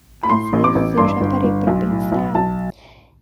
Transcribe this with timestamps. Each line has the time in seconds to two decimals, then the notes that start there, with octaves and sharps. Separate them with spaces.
0.23 B5
0.29 A2 C6
0.53 A1
0.64 D6
0.75 A1
0.98 G2 C6
1.21 G1
1.44 G1
1.67 B1
1.90 A2
2.12 B1
2.35 B1 A5